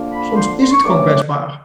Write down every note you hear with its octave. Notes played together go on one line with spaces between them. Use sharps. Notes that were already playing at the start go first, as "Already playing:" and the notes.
Already playing: D3 F3 A#3 D4
B5
C6
C6
C#6
G2 D3 F#3 A3 C#4 D6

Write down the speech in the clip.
soms is het gewoon kwetsbaar.